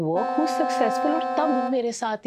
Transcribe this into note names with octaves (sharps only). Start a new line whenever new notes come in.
B3 C4